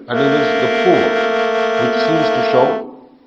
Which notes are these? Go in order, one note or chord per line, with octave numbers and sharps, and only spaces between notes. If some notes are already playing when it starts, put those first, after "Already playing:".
A3 A#3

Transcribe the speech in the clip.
And it is the plural, which seems to show